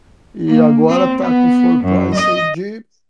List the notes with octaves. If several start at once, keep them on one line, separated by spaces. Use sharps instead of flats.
A#3
C4
B3
F#2
D#5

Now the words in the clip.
E agora está com floor price aí de